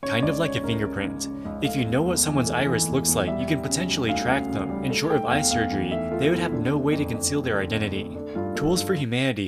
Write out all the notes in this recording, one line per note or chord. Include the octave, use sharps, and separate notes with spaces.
C#3 C#5
C#2 D5
C#3 C#5
C#2 A#4
C#3
C#2
C#3
C#2
A3 F5
E2
E2
E3
A3
E3
E2
E2
G3 E5
G3
C#3
G3
D2 F5
C#3
C#3
G3
A3
A3 G5
E2 F5
E2 F5
E3
A3 E5
A3 F4
E2 E4
D3 D4
A3
F2
F2
A3
D3
F2
A3
A3 D4
G2 F4
G2 A4
G2 F5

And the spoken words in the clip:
kind of like a fingerprint. If you know what someone's iris looks like, you can potentially track them, and short of eye surgery, they would have no way to conceal their identity. Tools for Humanity